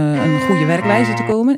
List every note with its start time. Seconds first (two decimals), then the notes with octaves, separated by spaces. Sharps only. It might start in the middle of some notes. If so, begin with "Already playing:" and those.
0.14 C4
0.80 A#2